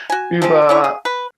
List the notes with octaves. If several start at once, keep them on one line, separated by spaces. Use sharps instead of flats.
F#4 G#5
F3 G#3 C4 F4
C#4 E4 C#5
G#4
B4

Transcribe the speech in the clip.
über